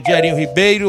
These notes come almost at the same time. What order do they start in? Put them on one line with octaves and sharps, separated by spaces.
F5 E5 D5 B4